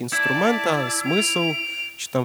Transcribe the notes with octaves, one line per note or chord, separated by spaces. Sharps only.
E4 D5 A5
D7 F7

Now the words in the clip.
інструмент, а смисл, чи там